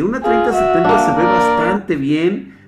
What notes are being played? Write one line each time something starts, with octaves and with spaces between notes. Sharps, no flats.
F4 G#4
F#4 E5
A#3 D4
A#4 D5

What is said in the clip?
Una 3070 se ve bastante bien.